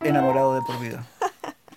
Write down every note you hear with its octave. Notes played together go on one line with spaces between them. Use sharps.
E4
F#5
C5
A#5